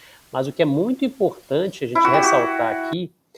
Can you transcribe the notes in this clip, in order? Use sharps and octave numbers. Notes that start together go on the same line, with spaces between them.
E4
F#4
G4
F#4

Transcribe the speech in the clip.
Mas o que é muito importante a gente ressaltar aqui